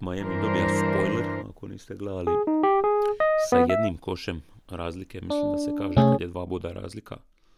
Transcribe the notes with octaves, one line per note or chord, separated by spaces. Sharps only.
G2 E3 D4 A#4 C5
G#4
D#4
G4
G#4
D#5
B3
E5
D4
C3 A3 C#4 G#4